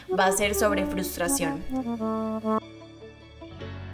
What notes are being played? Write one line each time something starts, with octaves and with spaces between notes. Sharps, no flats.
F#4
G#4
G4
G#4
G4
D4
C#4
C#4
C4
A#3
A3
A3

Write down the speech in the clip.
va a ser sobre frustración.